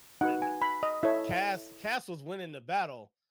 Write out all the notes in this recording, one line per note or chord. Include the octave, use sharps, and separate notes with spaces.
D#4 F#4 B4 F#5
G#5
B5
D#5
E4 A4 C#5 E5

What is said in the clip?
the, the- Cass Cass was winning the battle,